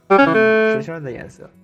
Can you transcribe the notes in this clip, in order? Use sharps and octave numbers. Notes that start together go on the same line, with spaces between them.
G3
C#4
E3
A3